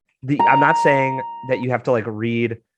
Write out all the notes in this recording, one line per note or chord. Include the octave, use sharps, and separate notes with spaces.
A#5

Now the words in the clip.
the i'm not saying that you have to like read